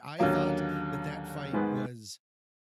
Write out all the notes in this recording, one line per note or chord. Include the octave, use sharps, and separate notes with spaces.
D#2 D3 F#3 A#3 C#4
G#2 D#3 G#3 B3